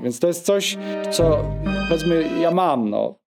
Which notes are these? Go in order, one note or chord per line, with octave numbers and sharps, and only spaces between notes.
G3 D#4
G#1 D3
G3 D#6 G6
B4 E5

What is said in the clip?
Więc to jest coś, co powiedzmy ja mam, no.